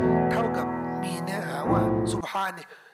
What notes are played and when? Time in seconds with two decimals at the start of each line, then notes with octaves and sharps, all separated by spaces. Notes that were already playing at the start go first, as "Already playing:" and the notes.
Already playing: E2 B2 F#3 A3
1.65 B1 A2 F3